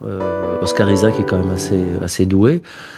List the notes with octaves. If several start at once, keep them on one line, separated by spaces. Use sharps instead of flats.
E4 B4 D5
B3 B4 D5
E4 B4 D5
C#3 A4 C#5
D3 G4 B4
F#2
D3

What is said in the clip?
Euh, Oscar Isaac est quand même assez assez doué,